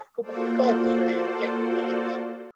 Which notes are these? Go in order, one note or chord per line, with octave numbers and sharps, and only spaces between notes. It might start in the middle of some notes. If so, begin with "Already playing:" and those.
A#3 F4 F#4 A4 C5 D5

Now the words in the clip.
в коммуникации тех птиц,